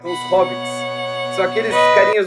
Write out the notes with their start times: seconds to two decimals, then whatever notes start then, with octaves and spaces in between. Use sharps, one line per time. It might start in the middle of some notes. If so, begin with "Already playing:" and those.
Already playing: B2 B3
0.08 F#5 B5
0.42 C#5 F#5
1.73 B4 D#5